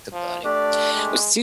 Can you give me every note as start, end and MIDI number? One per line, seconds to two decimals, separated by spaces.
0.12 0.39 53
0.44 1.19 57
0.44 1.19 62
0.44 1.19 67
0.44 0.94 74
0.94 1.29 56